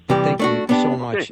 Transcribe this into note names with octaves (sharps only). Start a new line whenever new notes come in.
C3 E3 G3
A3 D4 F#4
B3 D4 G4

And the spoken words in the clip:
But thank you so much.